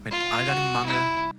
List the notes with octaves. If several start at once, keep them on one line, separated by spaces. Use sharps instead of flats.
F4
F#4
E4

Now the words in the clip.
mit all deinem Mangel,